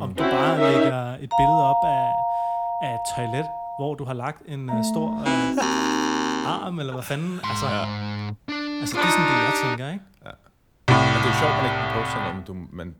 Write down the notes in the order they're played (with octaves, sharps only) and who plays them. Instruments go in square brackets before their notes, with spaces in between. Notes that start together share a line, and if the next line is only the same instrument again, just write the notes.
[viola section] C4 C#4 E4 F#4
C#4 D#4 A#4 E5
[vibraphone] F5 A#5
[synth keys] A3 E5 A#5
[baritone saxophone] E3 [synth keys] C4 D#4 F#4
[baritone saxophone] D#2
[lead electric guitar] G#2 C6
D4 D5
[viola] D4 D#4 [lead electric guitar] F4
[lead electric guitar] G4
[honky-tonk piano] C2 A2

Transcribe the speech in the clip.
Om du bare lægger et billede op af, af et toilet, hvor du har lagt en uh, stor uh, arm, eller hvad fanden. Altså, Ja. altså, det er sådan det, jeg tænker, ikke? Men det er jo sjovt, man ikke må poste sådan noget, men, du, men